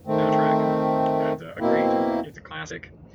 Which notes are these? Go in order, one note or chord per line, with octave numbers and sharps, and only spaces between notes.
D#3 A3 C4
B2 A#3 C4 E4